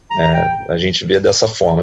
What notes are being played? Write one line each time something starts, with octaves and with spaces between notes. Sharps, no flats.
A#5
A#5
G5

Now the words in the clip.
É, a gente vê dessa forma.